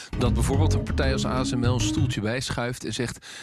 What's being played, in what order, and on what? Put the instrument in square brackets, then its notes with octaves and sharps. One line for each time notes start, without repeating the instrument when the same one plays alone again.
[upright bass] G#2
B1
E3
F#1
D2
D1
C#2
C#2
C#4
A2
D#4
A#2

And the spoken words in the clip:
Dat bijvoorbeeld een partij als ASML een stoeltje bijschuift en zegt: